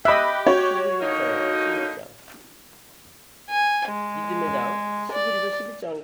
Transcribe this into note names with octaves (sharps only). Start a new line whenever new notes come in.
G4 D#5 E5 B5 F#6
F#4 C#5
D3 A#3 D#4
G#5
G#3
D5